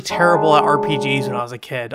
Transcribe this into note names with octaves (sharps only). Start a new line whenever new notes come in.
F#3 G#3 D4